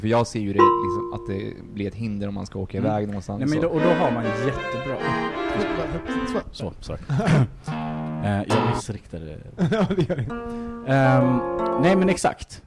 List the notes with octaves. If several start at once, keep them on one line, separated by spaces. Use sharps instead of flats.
F4 A#4 B5 C6 E6
B3 C#4 D#4 A4 B4
G3 G#3 G4 A4 C#5 D5
F4 C5
E3 A#3 G#4 G5 A#5 C6
D4 E4 F4 G4 G#4
B3 C4 A4
D#3 A#3
F2 G#2 B2 F#4 A4 B4
A#3
C#4
F3
A3
C#6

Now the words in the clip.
För jag ser ju det liksom att det blir ett hinder om man ska åka Mm. iväg någonstans. Nej, men då, och då har man jättebra... Oj, Så, sorry. Eh, jag missriktade ja, det gör det inte. Ehm, nej men exakt.